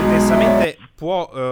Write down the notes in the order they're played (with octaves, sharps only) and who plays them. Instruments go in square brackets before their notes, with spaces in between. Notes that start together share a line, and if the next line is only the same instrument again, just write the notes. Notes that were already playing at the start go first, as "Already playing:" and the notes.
Already playing: [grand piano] B1 B2 G#3
E5
D5
C#5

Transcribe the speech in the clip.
intensamente può